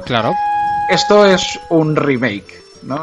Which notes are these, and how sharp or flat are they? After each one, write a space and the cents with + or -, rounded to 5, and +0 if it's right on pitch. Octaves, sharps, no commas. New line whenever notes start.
G#5 -5